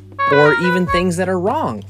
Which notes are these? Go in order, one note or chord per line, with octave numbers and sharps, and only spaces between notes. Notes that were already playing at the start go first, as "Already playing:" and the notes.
C#5
B4
A#4
B4
C#5